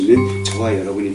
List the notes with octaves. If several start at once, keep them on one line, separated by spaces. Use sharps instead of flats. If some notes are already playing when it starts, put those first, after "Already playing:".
G2 G4 C6 C#7